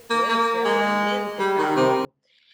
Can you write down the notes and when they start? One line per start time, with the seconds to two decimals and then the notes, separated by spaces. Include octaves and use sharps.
0.10 A#3
0.29 A#3
0.65 G#3
1.39 G3
1.58 D#3
1.76 C3